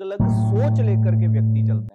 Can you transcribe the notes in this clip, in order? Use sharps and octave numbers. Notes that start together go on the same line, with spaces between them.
A2 F#3 G3